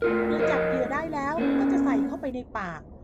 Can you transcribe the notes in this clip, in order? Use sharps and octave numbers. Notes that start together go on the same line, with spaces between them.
A2 F4 A#4
F3 A#4 B4 C#5 D#5
D#2 G#2
C#2 A#3 B3 C#4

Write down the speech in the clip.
โดยจับเหยื่อได้แล้วก็จะใส่เข้าไปในปาก